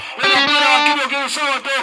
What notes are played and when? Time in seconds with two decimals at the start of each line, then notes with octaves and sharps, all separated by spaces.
0.24 G4
0.36 C#4
0.47 D4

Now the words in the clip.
Era para, creo que el sábado.